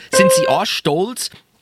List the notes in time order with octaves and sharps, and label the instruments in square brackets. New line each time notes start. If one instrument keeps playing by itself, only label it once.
[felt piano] C5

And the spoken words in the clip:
Sind sie auch stolz?